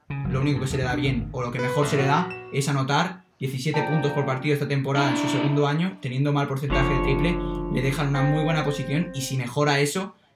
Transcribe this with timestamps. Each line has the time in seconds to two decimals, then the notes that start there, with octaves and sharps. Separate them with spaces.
0.10 C#3
0.24 F#1
0.41 D3
0.55 G2
0.70 D2
0.82 D2
0.93 D4
1.05 G#1
1.59 B4
1.82 A#1
1.99 F#4
2.31 E7
3.74 D#2 C#3 F3 D5 G5 A5 A#5
4.96 D4 E4
6.70 F#1 D3 F3 C#5
8.15 C4